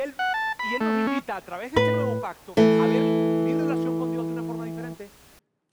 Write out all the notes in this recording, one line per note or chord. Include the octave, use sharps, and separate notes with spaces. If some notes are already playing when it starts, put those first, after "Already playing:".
F#5
A5
B5
A3
C#4
A2 B4
E3 A3